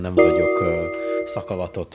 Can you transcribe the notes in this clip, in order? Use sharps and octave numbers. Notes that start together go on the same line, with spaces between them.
E4 F#4 A#4 D5 D#6 C7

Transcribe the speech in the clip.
nem vagyok szakavatott,